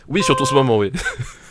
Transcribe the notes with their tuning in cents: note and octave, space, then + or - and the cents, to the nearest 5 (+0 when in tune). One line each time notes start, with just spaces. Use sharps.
C5 -10